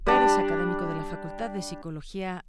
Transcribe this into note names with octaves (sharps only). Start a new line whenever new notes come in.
G3 D4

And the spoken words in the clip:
Pérez, académico de la Facultad de Psicología